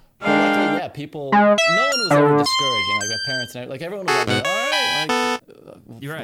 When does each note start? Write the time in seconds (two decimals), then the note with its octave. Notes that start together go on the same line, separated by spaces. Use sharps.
0.22 G#3 D4 A#4 F5 G5
1.32 G#3
1.58 E5
1.92 F6
2.11 D3
2.46 C6
3.01 G6
4.08 F#4 G#4 A4
4.27 G#2 B2 F#5
4.45 C#5
4.72 G5 G#5 B5
5.09 B3 A4